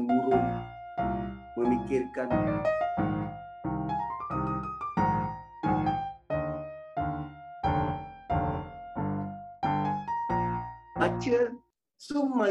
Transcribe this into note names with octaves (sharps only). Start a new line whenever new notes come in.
F5
A#1 A#2 F5
C2 A#2 F5
C2 A#2 G#5
A#1 G#2 D#3 D#5
D5
D#5
F5
A#1 G#2 D#3
C2 C3 D#3
G#5
A#5
C6
D6
C2 C3 D#3 D#6
D#6
D#6
D6
A#1 G#2 D#3 A#5
A#1 G#2 D#3 G#5
G5
D#2 D3 D#5
D#2 D3 F5
F1 D#2 D3 G5
F1 D#2 D3 F5
G1 G2 D3
G1 G2 D3 G5
G#5
A#5
A#1 A#2 A#5
A#1 A#2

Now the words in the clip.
murung. Memikirkan baca summa